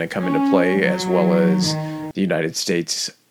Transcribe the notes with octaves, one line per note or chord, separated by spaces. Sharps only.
C#4
F#3
D#3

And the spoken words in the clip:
to come into play, as well as the United States.